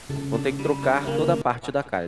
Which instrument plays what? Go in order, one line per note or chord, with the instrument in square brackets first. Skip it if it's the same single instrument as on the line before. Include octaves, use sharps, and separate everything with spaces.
[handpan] C#3 [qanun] A4
[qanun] D4
G3
D4
[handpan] C#3 [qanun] A#3
[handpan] D3